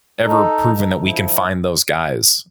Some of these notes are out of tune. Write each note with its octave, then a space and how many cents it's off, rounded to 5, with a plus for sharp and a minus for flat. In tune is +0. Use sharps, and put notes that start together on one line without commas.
D#4 +0 A4 +0
F3 +0 E4 -30